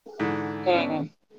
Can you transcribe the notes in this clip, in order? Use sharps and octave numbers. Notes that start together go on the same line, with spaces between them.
G#2 D3 E3
B3 C#4 D4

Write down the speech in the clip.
อืม